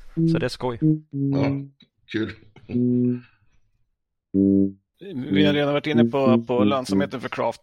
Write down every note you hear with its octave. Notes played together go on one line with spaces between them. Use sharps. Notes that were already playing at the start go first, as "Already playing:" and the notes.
E3
D#3
C#3
B2
G2
G2
A#2
A#2
G#2
G2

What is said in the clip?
Så det är skoj. ja kul. Vi har redan varit inne på, på lönsamheten för Craft.